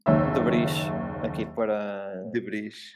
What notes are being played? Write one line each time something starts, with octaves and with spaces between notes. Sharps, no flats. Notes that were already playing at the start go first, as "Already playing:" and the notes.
F#1 D#2 C#5 E5 E6